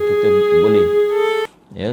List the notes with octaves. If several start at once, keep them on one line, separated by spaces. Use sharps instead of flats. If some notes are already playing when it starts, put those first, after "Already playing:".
Already playing: G#4
A4